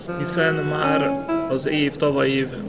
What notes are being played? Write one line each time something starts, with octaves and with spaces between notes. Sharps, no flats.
F3
F#4
C#4
E4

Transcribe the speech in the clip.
hiszen már az év, tavaly év